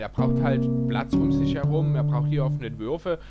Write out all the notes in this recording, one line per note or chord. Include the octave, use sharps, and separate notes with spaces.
C3 A#3
D#1 D3 F#3 C#4
D3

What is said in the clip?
Er braucht halt Platz um sich herum, er braucht die offenen Würfe.